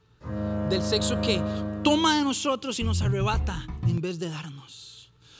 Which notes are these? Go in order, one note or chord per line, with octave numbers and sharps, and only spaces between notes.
D#2 G#2
F2
C3
A2
D2
D#4
D2
A2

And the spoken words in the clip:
Del sexo que toma de nosotros y nos arrebata en vez de darnos.